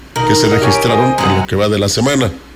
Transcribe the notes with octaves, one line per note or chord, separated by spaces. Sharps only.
B2 D#3 D#4 A#4 F#7
D#4 D#5
G4 C#5 G#5 D7
C5 D#5 G#5
F#2 C3 G#3 F#4 D#6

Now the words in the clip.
que se registraron en lo que va de la semana,